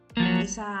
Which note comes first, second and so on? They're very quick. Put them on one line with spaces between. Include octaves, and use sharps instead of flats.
A#3 F3 F#4 F#3